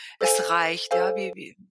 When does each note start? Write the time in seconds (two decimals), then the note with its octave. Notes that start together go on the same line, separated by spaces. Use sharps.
0.21 A4 C5 F5 G#5
0.91 A4 C5 F5 G#5